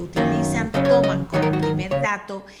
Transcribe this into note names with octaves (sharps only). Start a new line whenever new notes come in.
F#2 D#3 A#3 C#4
C#3 F#3 C#4 D#5
C#5
D#5
G#2 D#3 F#3 D#4 C#5
A#4
F#4
A#4
C#3 C#5